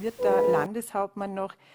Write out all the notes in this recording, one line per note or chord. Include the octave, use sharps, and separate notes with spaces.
G2 F3 G#3 B4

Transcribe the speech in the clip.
Wird der Landeshauptmann noch